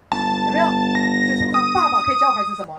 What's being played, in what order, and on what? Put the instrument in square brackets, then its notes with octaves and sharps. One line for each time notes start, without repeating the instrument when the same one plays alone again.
[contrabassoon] G1 [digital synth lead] A5
[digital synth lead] A#6
D#6